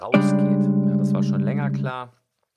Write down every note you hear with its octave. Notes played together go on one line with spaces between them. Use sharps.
C#3 G3 G#3 D4 D5